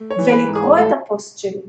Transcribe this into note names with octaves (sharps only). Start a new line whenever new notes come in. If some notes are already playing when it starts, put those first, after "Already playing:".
Already playing: A3
C#5
E3
B4
G#2
G#4
A3 A4